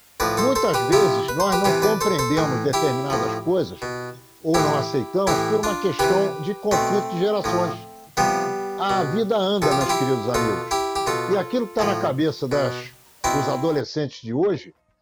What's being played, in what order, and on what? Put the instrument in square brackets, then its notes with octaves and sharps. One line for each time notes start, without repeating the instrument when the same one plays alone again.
[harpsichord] A2 F3 B4 D5
A4 C5
A4 C5
G4 B4
C3 F3 E4 G4
B4
C5
G4 B4
C3 E3 G4 B4
B4 D5
A4 C5
A4 C5
A2 E3
E4 G4
A2 F3
B2
A2 E3 E4 G4
A2 E3 E4 G4
D4 F4
C3 E3 G4 B4
B2 A3 C4
A2 F3
C3 F3 G3 B3
B2
C3 F3 A4
G4
F4
E4 G4
B2 F4 A4
E4 G4
G4
B2 F4 A4
A2 F3
B2
B2 C4 E4